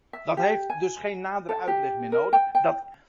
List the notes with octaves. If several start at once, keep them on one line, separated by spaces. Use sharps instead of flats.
E5
G4
G#5
A4
G4
A#4
G5
G5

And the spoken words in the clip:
Dat heeft dus geen nadere uitleg meer nodig. Dat,